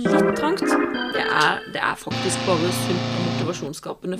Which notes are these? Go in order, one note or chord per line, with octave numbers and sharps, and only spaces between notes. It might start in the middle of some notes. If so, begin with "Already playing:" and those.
F3 G3 G#3 E4 G4
A#4
C4 D4 D#4 F4 G#4
B3 G6
A4 G6
A#2 C4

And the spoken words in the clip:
litt trangt, det er, det er faktisk bare sunt og motivasjonsskapende